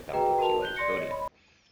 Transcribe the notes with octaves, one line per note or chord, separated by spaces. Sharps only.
F#4 G#4 B4 D#5 G5 A#5
F#4 A#4 A5 F7
F#6 G6 G7
D5 C6 A#6 C#7
C#5 D#5
B5